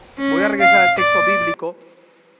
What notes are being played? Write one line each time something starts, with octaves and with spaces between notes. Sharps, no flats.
C#4
F5
D5